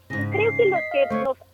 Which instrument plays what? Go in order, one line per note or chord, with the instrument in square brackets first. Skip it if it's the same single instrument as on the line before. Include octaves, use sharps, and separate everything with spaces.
[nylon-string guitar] G#2 C#3 [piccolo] A#6
[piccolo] C7
[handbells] D#5 B6
F5
[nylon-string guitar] D3 A3 [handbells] C5 C#5 [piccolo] C#6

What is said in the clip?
Y creo que los que nos,